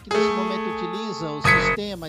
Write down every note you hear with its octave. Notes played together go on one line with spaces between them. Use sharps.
A3 G#4
F#1 D#6 G#6 B6 C#7